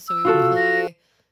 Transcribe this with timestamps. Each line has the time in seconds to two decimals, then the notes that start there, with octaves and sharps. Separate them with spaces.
0.07 E6
0.25 F4 F#4 A4
0.55 A#6